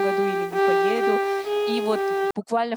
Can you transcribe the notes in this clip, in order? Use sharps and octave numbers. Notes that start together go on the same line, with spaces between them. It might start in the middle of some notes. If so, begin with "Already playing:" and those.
Already playing: G4
G4
G4
G#4
G4